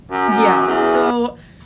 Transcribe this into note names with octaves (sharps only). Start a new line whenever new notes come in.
F#2
F#2
F#2
E2